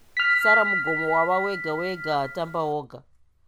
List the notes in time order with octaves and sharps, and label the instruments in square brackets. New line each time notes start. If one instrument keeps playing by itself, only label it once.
[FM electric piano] F6 B6